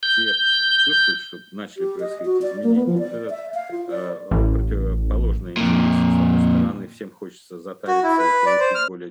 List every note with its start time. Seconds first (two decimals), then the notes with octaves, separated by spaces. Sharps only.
0.03 G6
1.77 G4
2.00 D#5
2.25 F#4
2.42 D5
2.63 A#3
2.75 B3
2.86 F3
2.98 D5
3.30 E5
3.54 F5
3.71 F4
3.91 D5
4.31 A1
5.57 F2 A#2
7.87 F#4
8.04 E4
8.18 B4
8.46 D5
8.60 C5
8.75 F6